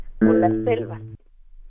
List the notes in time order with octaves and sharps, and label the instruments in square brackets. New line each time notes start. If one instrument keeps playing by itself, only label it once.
[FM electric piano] A2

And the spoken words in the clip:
o las selvas.